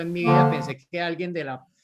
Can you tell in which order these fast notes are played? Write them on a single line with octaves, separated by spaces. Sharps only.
A#3 D3 F3